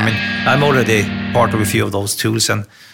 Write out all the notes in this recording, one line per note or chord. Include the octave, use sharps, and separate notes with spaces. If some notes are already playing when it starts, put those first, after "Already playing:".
G2 A#3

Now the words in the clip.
I mean, I'm already part of a few of those tools and